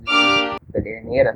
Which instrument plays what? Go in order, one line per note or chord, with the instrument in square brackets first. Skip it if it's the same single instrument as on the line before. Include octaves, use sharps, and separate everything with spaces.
[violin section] A#3 D4 G4 D6 F6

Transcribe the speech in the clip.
do tipo, pederneira